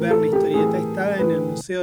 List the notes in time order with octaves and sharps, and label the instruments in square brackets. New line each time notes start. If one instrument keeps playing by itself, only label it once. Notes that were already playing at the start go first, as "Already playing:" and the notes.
Already playing: [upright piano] A2 E3 A#4
A4
G4
A2 E3 G#4
A2 E3 B4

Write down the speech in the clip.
ver la historieta está en el Museo